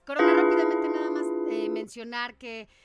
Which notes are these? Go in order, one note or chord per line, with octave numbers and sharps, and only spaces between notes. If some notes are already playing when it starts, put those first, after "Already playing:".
D4 E4 F4 G#4 B4 F5